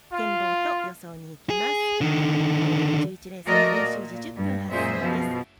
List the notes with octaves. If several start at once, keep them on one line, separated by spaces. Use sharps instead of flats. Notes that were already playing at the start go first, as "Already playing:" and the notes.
F4
G#4
D3 D#3
F3 A3 F#4 A#4 D5 D#5
A#2
G2
F#2 A#2 G#3 G#4 C5 E5
B2 F3